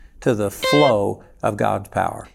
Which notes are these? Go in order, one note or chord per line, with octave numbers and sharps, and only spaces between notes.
C5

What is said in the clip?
to the flow of God's power.